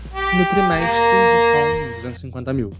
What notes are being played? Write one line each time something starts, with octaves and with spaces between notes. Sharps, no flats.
G4
A#3